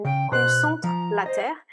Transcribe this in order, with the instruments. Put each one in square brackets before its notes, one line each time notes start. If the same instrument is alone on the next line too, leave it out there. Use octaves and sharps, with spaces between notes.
[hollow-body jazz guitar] C#3 [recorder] G5
[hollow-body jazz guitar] B2 C5 [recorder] F#6
[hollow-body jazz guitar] F3 [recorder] A#5
[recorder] C5 [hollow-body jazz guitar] D#5